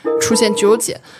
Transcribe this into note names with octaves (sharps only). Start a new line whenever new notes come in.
D4 E4 A4 A#4 D#5
D4 B4 A5 B5
E4 A#5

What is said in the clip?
出现纠结。